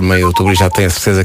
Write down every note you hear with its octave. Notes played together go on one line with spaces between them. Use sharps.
F#6
C6
A#5
G#5
A#5
A5